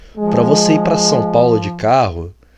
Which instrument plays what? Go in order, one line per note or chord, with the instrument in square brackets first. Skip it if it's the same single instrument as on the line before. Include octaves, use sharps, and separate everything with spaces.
[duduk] F3 [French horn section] G#3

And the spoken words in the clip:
para você ir para São Paulo de carro,